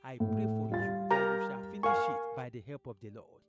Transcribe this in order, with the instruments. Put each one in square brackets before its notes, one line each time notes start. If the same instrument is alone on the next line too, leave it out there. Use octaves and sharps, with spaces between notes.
[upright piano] A2
G3 F4 A6
[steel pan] G4 A#4 A#5
[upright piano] A#4 G#5 [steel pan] F5 C#6